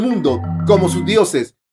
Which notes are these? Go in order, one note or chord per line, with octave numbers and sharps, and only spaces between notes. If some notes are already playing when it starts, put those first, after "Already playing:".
Already playing: A4
B3
F#2
E3
E3
C4
G3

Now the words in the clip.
mundo como sus dioses.